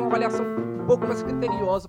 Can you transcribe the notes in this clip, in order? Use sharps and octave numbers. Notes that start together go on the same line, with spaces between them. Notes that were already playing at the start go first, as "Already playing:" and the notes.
Already playing: B2
A3
A3
A#2
F3
A3
C3
G3 A#5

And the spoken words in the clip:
uma avaliação um pouco mais criteriosa